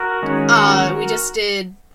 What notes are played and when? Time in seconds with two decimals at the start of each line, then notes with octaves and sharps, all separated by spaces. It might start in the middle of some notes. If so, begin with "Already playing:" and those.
Already playing: F#4 A#4
0.22 D#3 G#3 C#4
0.53 F#4 A#4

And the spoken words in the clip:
uh, we just did